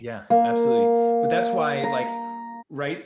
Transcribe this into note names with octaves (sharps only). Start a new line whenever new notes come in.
A#3
A#5